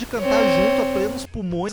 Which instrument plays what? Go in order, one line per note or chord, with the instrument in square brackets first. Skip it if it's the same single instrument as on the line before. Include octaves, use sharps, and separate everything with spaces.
[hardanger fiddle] C4 C#5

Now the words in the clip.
de cantar junto a plenos pulmões,